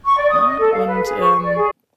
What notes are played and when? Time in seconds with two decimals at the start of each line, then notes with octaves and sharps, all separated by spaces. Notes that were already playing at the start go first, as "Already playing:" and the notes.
0.04 C#6
0.17 D5
0.29 D#6
0.46 D#5
0.58 A4
0.72 F5
0.86 B4
1.04 G#4
1.21 C#6
1.43 D5
1.55 G#4